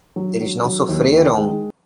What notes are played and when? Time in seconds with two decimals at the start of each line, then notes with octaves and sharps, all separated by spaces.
0.16 F#3
0.41 F#3
0.64 F#3
0.88 D#2
1.13 D#3
1.38 G#3